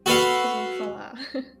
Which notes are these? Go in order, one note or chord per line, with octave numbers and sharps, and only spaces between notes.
F#4 A4 B4 F5